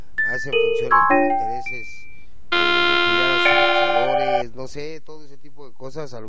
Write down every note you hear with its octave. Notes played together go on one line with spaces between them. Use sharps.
A6
A4 A#4 D#7 F#7
G#5 A#5 C6 C#6 E6 G#6
D4 F4 C#5 G5 A#6 D#7
G5
D7
F4
D5 F#5 G5